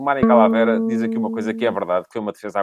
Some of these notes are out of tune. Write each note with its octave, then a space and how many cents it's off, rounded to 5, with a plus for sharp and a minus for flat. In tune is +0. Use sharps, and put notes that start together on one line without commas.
A3 +40